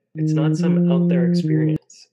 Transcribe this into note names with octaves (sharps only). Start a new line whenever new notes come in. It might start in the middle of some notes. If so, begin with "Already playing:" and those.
D#3
F3
D#3